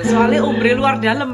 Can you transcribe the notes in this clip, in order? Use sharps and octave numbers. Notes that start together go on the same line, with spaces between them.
A3 B3 G4 A#4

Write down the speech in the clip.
Soalnya ombre luar dalam